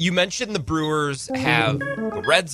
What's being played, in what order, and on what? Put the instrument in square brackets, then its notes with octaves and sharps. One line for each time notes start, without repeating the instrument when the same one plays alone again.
[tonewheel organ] C4
D#3
C#3
C#5
A3
G#4
G#6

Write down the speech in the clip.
You mentioned the Brewers have the Reds